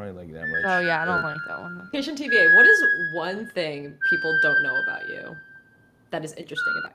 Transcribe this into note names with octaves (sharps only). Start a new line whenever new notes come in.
A6
G#6
F#6
F6
G#6
G6
F#6
F6